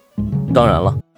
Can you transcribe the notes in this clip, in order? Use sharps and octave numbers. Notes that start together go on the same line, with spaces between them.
D1 C2 G#2 G#3
C#3 F#3
D#1 A#2 E3 C#4
D2 C3
F#2 A#2 C#3